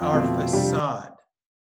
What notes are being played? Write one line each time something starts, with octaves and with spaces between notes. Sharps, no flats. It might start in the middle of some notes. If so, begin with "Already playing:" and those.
Already playing: F2
B2 A3 C4
C3 G3 D4 G4